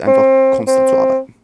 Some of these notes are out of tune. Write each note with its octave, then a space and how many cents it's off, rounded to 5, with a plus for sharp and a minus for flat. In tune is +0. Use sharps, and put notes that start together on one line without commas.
C4 +25
C4 +10